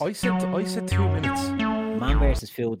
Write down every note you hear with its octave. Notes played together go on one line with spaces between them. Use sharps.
F#3
F#2
C#4
A3
A1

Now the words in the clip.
I said, I said two minutes. Man versus Food?